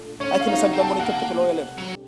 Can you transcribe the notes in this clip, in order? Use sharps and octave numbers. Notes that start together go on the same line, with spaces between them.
C#4 C#5
F5
D#4
F#5
C4
A5
A#3 F#5
F#3